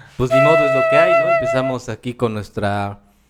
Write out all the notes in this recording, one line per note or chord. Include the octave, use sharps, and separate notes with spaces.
E5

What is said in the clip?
pues ni modo es lo que hay, ¿no? Empezamos aquí con nuestra